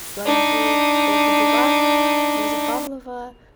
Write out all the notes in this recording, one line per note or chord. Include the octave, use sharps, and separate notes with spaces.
D4 D#4